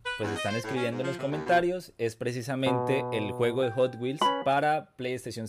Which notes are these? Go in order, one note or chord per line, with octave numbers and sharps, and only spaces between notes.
B4
E2
D#5
C5
A2
C#4
G#2
F3
C3
D#2
B2
B2
G5
C#4 B4 B5